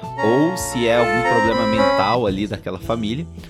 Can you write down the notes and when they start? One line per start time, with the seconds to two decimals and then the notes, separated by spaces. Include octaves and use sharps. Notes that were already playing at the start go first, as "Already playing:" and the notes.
0.17 C#4 A#5
0.45 F4
0.71 A4
0.97 F4 A5
1.24 C4 A#5
1.51 C4 B5
1.77 C#4 B5